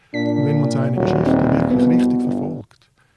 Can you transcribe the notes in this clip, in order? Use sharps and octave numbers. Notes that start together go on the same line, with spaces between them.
A#2 D4 B6
D#1 F#3
C4 D#4
C2 B2 B3
G1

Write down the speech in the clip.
Und wenn man seine Geschichte wirklich richtig verfolgt,